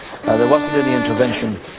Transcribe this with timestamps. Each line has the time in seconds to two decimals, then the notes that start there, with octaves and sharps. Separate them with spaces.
0.25 D4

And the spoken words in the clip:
there wasn't any intervention